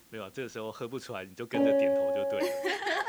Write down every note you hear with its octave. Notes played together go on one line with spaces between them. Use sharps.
C#4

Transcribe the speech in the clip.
没有，这个时候喝不出来，你就跟着点头就对了。